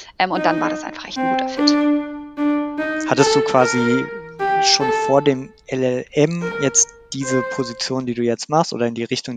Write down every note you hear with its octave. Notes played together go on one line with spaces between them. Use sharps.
D#4
C4
D4
D4
D#4
A4
A#4
G4
A4
A#4
C5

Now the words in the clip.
ähm, und dann war das einfach echt ein guter Fit. Hattest du quasi schon vor dem LLM jetzt diese Position, die du jetzt machst oder in die Richtung,